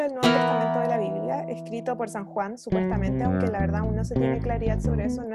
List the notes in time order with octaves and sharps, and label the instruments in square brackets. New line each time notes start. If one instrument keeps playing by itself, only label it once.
[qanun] E3 B3 E4 A#4
[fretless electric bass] F#3
B1
C3
F#2
E2
A#1
C3
G#1
G#1
D2
B3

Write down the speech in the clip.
del Nuevo Testamento de la Biblia, escrito por San Juan, supuestamente, aunque la verdad aún no se tiene claridad sobre eso, no